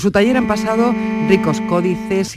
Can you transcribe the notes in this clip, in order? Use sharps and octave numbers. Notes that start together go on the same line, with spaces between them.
G3 A3